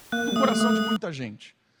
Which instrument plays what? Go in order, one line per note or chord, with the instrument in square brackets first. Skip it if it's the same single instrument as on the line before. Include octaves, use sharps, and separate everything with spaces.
[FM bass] A#3 [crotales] F#6
[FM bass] G3
[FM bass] A3 [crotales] D#6
[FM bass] A3 [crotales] D#6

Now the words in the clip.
do coração de muita gente?